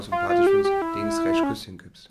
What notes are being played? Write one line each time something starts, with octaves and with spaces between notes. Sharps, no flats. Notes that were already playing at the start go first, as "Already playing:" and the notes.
F4
F4
G4
G4
E4
C#4